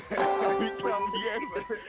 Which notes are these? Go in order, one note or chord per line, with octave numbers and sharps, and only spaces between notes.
C4 D4 G4 G5
B5